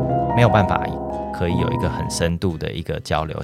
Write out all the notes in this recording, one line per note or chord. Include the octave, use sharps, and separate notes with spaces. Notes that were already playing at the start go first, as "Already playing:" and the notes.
Already playing: C#2 C3 E3
F5
A#5
F#5
G#5
C#2 B2 A#5
B5
A#5